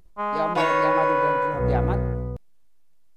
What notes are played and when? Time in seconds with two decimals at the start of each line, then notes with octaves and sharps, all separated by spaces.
0.18 G#3
0.55 D#3 B4 C#5
1.55 B1 B3